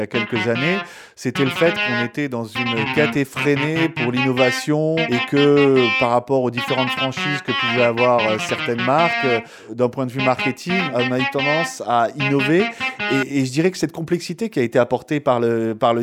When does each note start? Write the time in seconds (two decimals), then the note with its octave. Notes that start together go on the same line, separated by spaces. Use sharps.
0.15 G#3
0.36 F#3
0.56 F3
1.36 F#3
1.46 F3
1.56 F#3
1.66 G#3
1.76 G#3
2.56 C4
2.66 C4
2.77 C#3
2.86 C3
2.96 A#2
3.37 C3
3.57 C3
3.76 C#3
3.97 D#3
4.17 C#4
4.37 C4
4.98 A#3
5.12 A#3
5.16 C4
5.37 C4
5.57 C#4
5.77 C4
6.58 C#4
6.68 C4
6.78 C#4
6.87 C4
6.97 C4
7.17 F#3
7.49 C#4
7.59 C4
7.68 A#3
7.78 G#3
7.98 C4
8.19 G#3
8.28 F#3
8.39 F3
8.49 F3
8.58 D#3
8.79 F#3
8.99 A#3
10.19 G#3
10.39 G#3
10.70 A#3
10.79 C4
10.99 C4
11.19 C#4
11.39 C4
12.20 G#3
12.39 G#3
12.60 A#3
12.81 C4
13.00 G#3